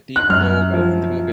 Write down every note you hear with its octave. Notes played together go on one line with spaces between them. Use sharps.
F#6
F#2 F6
F3